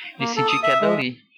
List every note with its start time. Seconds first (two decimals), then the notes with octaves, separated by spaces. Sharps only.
0.20 A#3
0.37 A4
0.48 D#6
0.63 E5
0.81 G#3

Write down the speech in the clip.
de sentir que é dali.